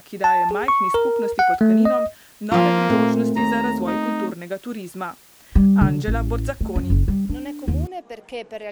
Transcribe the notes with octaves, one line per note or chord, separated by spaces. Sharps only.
A5
G#4
C#6
A#4
F#5
A3
D#5
F3 A#3 F4
A#2 A3 C4
D#2 A#5
D#4
G3
D3
A1
A3
F#2
F#1
G3
D4
D#2